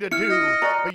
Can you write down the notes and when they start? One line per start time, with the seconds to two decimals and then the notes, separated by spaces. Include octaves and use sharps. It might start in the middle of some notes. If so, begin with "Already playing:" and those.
0.11 E4 F6 C#7
0.29 D#5
0.62 F#4 D5 A#5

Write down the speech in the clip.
to do. But